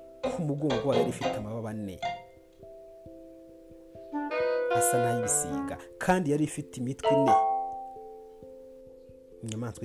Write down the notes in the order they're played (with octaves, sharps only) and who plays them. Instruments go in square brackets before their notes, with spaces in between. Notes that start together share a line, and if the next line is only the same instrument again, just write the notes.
[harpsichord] B3 C4
A3 B4 C#5 D5 G5 A#5
E2 A#2 F3 F#3 G#3 A#3
C4 D#4 F4 F#5 A#5 B5
F5 A#5
[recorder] D4
[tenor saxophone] D#4 [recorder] B4
[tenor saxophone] F4
D3
[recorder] C#4
[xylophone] A4 E5 A#5
[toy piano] G5 [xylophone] C#6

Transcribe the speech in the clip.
ku mugongo wayo yari ifite amababa ane. Asa n'ay'ibisiga kandi yari ifite imitwe ine. Inyamaswa